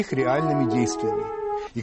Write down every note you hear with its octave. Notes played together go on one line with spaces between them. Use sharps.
F#4
E4
F#4
A4
G#4
A4
G#4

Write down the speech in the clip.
их реальными действиями. И,